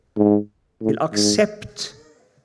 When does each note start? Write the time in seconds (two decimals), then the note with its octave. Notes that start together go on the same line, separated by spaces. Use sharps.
0.17 G#2
0.81 A2
1.13 G#2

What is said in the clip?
til aksept